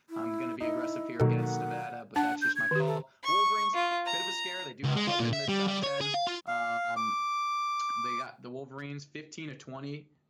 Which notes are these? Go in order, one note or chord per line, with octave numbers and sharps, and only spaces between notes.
E4
D#4 E4
B2 D#3 F#3 A#3 A4
F#5
D4 F#5 A5
G6
G#6
D#3 G4
A4
C#6
F4
A#5
C#2
G#3
F4
A#2
E5
G3
G3
C#5
G#4
F5
F4
F5
D6